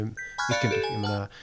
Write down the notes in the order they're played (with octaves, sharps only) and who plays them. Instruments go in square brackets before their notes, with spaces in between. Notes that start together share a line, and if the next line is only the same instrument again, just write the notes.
[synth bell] G6 B6
G#5 B5 C#6 F6 F#6 G#6
D5 F5 B5 F#6 A6 C#7
G4 A4
G#5
F#5 A5 F6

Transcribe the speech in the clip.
um íþkendur, ég meina,